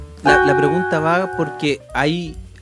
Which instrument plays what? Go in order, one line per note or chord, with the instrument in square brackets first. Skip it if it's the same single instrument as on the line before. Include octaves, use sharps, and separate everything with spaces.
[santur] F#4 G5 G#5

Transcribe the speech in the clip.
la, la pregunta va porque ahí